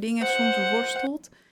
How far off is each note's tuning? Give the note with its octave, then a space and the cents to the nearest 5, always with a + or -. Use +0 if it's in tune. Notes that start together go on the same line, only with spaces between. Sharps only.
C5 +0 F#5 +0